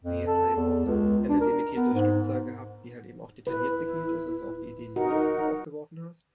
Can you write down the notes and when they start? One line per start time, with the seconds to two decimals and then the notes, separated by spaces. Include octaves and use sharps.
0.04 F2
0.27 A4
0.56 E2
0.85 C#2
1.29 D4
1.41 A#4
1.76 B3
1.93 G#2
3.47 D1 E4 B4
4.96 D#4 F#4 A#4 F#5